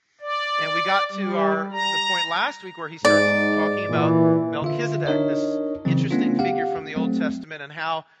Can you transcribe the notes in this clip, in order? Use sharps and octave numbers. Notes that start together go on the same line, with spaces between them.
D5
G3
A#5
G#2 D5
A#2 E3
D3 F4 E5
D4 D#4 A#4 C#5 D#5
C#3 E3 F#3 C4
A3 B3 C#4 D4 F4
G4 F5 F#5
F#3 A3 C4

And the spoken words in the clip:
And we got to our, the point last week where he starts talking about Melchizedek, this interesting figure from the Old Testament and how